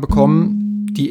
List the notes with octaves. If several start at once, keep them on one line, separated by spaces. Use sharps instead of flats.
G#3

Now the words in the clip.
bekommen, die